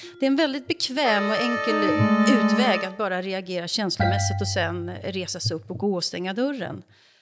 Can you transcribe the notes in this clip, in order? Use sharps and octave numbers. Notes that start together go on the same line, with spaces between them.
F4
A4 D5 D#5
D#4
G#3 A3
G2 F5 G5 B6